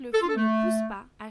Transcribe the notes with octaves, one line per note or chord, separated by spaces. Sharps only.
A4
F4
A4
A3